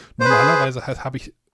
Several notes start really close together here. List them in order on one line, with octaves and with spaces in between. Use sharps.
C5 B4 G#4